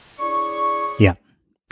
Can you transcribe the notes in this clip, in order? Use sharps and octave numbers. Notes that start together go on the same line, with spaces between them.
D4 E4 G#4 C#5 C#6